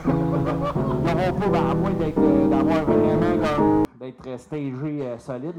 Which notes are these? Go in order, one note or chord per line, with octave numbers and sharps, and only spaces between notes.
E2 C#3 E3
E1 D2 C3
E2 B2 G3
G#2 D#3 G3 A#3 C#4
A#1 G#2 F3 A3
G#2 D#3 G#3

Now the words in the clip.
pas. Ils auront pas, ben, à moins d'être, euh, d'avoir vraiment comme, d'être stagé euh, solide,